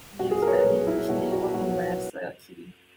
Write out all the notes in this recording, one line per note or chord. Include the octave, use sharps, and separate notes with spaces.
B1 B2 F#4
G#4
A#4
C#5
B4
B1 B2 G#4
E4
B1 B2 F#4
F#4
B1 B2 F#4